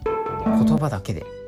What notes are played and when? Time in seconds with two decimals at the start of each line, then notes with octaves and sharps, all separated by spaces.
0.06 A4
0.26 A4
0.46 A3